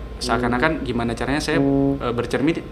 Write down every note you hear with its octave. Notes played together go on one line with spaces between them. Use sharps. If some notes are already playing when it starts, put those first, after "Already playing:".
B2
C#3